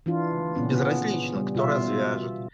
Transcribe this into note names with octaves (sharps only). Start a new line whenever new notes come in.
E3 D4 F4
A#2 C#3 B3 C#4
B3
G3
B2 F4 E5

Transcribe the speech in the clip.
безразлично, кто развяжет,